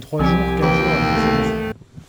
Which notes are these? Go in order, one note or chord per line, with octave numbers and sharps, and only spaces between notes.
C2 F3 C4 G4 G#5
D#2 E3 B4 G5
A3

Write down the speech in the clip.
3 jours? 4 jours? Allez, soyez francs.